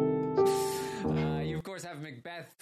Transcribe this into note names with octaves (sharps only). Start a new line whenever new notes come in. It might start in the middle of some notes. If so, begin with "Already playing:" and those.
Already playing: C2 C3 D#3 A4
G4
D#2
D#3